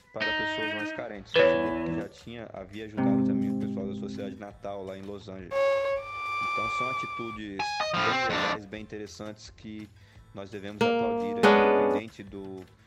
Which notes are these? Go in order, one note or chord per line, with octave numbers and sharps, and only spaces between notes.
D#4
E2 E3 B4 C#5
G#2 C3
C#5
D6
G#5
D#5
A2 F3
C4
F2 D4
A#3
G#3 B3 C#4 D4